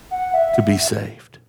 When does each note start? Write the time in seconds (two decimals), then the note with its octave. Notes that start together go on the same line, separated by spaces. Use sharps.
0.11 F#5
0.34 E5
0.55 E5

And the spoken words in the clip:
to be saved.